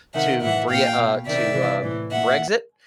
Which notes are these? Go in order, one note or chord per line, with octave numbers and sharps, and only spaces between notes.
C3 D#3 E5 F#5
A2 E3 E5 F#5
A#2 F5 G5
B2
C3 D#3 D5 E5
C3 E3
A2 E3
A#2 E5 F#5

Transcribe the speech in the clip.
to uh, to um, Brexit,